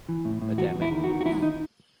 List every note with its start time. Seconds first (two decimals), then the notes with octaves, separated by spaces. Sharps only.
0.09 E3
0.25 A2
0.42 A2
0.58 E2 F#4
0.75 E2
0.82 E4
0.92 D#3
1.04 F#4
1.09 D#3
1.21 F#4
1.26 E2 E4
1.42 D#4